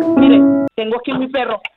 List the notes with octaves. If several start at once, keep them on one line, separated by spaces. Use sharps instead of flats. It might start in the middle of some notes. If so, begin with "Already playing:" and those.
Already playing: E4
C#4